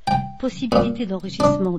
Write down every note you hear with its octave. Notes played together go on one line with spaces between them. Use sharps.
G5
A#2
D4